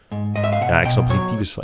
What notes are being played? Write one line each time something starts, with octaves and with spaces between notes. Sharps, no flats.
G#2
G#2 D#5
E5
F5
B2 F#5
B2 G5
F#3 C#5